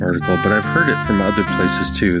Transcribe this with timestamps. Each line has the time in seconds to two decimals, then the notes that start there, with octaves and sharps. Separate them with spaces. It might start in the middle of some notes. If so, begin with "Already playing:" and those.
Already playing: G2 D3 A3
0.22 G2 G4
0.63 D3 A3 F4
1.05 D2 E4
1.46 D3 G3 C4 F4
1.87 D2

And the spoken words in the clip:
article, but I've heard it from other places too.